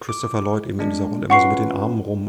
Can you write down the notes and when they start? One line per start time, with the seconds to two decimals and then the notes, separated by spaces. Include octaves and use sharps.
0.09 D6
0.79 G#3 D4
1.30 C#4 F4 B4 F#5 C#6 C7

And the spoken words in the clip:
Christopher Lloyd eben in dieser Rolle immer so mit den Armen rum